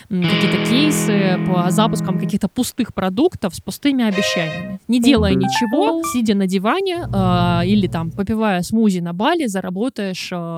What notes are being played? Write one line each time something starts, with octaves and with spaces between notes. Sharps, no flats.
E3 G#3
C5 D#5 F5
A#3
E2
C3
G5
A5
D4
E4
D6
B1 A2